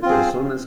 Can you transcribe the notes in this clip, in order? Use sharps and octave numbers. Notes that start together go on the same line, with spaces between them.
C4 F4 G#4 C5